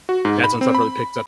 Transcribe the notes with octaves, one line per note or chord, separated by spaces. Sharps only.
F#4
G#2
B5
C4
B5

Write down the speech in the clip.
That's when stuff really picks up.